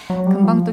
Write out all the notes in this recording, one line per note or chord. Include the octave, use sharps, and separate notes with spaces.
F#3
G3
F3